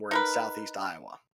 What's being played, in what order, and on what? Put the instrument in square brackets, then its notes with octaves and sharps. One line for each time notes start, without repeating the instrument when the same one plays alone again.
[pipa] D#4 A#4 B4